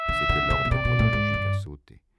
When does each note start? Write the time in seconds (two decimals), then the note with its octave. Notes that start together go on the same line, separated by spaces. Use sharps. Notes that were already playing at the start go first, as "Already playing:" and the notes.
Already playing: E5
0.08 D3
0.29 D3
0.50 C#3
0.65 B2
0.71 C3 D5
0.85 B2
0.99 A2
1.13 G#2
1.34 G2